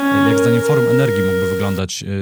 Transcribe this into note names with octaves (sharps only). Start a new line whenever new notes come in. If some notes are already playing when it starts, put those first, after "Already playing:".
Already playing: C#4
A#4
A#4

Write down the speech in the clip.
Jak zdaniem Forum Energii mógłby wyglądać,